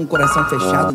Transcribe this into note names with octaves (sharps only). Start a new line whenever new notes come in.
F6
D#6
C#6
D#6
F#2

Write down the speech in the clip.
o coração fechado,